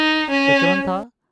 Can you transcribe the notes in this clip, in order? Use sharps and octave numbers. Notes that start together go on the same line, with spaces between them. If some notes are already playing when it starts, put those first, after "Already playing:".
Already playing: D#4
C#4